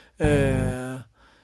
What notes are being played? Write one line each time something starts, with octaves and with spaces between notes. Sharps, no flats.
G#1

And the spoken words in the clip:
Eh,